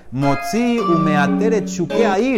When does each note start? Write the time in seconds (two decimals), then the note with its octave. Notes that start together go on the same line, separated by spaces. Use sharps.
0.22 D#5 F5 G#5
0.78 F#3 G4 D5
1.27 C#4 G#4
1.90 G#3 D#4 C#5 B5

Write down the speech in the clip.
Motzi umeateret shuke